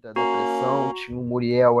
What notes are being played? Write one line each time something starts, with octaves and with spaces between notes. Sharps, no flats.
A#3 C#4 F#4 A#5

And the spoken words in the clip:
da, da pressão. Tinha o Muriel